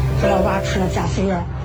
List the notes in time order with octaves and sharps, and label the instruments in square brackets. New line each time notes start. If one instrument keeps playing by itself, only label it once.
[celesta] F4 G4 C5 D5 E5